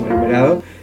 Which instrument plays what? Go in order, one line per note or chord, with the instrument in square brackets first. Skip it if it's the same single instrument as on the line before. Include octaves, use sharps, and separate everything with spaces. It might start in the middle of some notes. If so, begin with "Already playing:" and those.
Already playing: [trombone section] B2 F#3 A3
[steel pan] F4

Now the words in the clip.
malhumorado,